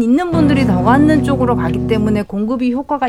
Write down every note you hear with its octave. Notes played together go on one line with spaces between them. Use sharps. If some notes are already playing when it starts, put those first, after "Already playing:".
D#2 B2 F#3 G3 B3 C4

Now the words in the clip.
있는 분들이 더 갖는 쪽으로 가기 때문에 공급이 효과가